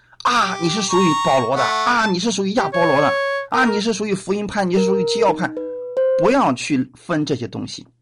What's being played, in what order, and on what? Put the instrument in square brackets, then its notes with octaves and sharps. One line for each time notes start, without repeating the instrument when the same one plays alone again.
[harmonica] G4
A#5 C#6
A3 F#5
A5
[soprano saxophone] G4
C#5
A#4
[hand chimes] A#4
D#4
B4
C5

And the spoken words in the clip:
啊，你是属于保罗的啊，你是属于亚波罗的啊，你是属于福音派，你是属于基要派，不要去分这些东西。